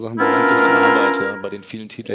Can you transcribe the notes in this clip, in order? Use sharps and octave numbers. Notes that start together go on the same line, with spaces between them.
B3 C#4 D4 E4 F4 A#4